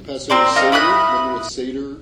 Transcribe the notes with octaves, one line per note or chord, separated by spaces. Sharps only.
C4 A#4 C5 D5
D#4 F5 A#5
E4 B5 D#6 F#6